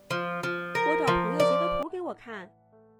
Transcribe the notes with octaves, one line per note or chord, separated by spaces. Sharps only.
F3
F3
A#4
F3
D5